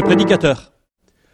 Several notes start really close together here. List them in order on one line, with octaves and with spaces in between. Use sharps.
G3 A3 G#2 E3 F#3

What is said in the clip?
prédicateur.